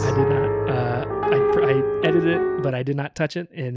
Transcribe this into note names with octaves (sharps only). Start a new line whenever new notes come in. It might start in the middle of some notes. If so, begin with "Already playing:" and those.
Already playing: A1 G#2 G#4 A4
G#4
G4
G#4
G4
G#4
G4
F#4
F#4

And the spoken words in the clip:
I did not uh I I edited it, but I did not touch it and